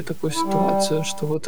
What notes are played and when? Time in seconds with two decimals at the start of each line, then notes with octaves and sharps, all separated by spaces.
0.25 D3
0.34 E4
0.44 G3